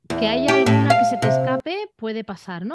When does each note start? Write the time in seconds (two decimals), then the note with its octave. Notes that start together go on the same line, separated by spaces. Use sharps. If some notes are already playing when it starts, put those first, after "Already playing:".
0.10 E2
0.48 G4
0.66 A2
0.90 F5
1.22 C3